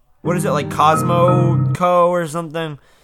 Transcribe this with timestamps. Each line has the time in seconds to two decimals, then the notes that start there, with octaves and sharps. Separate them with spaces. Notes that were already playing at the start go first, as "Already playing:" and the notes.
0.24 G2 D#3 G3
0.59 G2 D#3 G3
0.94 G2 C3 D#3 A#3 D#4
1.28 G2 C3 D#3 A#3 D#4